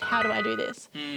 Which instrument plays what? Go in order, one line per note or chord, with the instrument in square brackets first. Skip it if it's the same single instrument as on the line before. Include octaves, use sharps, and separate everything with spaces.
[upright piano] F#6
D#6
B6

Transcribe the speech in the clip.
How do I do this?